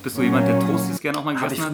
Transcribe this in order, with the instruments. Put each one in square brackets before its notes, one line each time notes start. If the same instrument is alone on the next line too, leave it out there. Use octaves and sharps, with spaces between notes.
[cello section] A#2 F#3 C#4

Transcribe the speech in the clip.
Bist du jemand, der Toasties gerne auch mal ich gegessen hat?